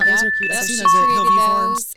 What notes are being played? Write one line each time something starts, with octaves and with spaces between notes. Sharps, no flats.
A6
E7
C#6
C#6